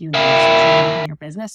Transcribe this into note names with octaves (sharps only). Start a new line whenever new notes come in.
A#3 E4